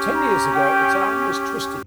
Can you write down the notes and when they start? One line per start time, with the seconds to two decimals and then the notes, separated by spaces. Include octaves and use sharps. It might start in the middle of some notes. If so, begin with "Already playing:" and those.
Already playing: C#4 G4
0.15 A#5
0.54 G5